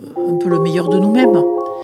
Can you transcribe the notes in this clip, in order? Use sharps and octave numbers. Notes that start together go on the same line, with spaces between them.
F4 C5 G5
G4 C5 G5 C#6
D#4 G#4 C#5 G#5
F4 G#4 C5 F5 A#5
C5 G5 C#6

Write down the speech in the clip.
un peu le meilleur de nous-mêmes.